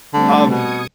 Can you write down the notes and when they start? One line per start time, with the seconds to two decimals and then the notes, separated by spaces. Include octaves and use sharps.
0.14 D3 G3 A3 C4
0.50 B2 D#6 G#6 C#7